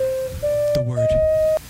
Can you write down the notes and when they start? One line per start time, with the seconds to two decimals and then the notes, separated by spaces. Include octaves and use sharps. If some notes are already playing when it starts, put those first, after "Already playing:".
Already playing: C5
0.43 D5
0.96 D#5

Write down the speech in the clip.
The Word.